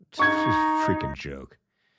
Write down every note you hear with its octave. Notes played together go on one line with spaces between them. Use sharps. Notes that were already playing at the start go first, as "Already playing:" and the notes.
D#4 C#6 G#6